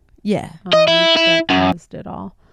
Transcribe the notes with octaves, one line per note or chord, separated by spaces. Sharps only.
D#5
E4
E4
F#2